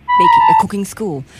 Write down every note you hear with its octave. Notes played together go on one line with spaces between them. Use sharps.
B5
A#5
A5